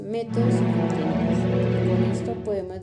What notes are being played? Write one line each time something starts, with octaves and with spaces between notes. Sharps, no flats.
A#2 E3 F#3 A3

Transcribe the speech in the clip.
métodos y contenidos. Y con esto podemos